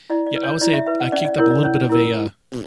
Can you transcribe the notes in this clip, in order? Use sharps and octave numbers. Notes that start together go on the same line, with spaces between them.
E4 D5
D5
B4
C#5
E4 D5
E5
B4 E5
F#5
C#4 D5
D5
E4 A#4 C#5
D5
C#4 C#5
E4 A#4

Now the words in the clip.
yeah, I would say I, I kicked up a little bit of a uh,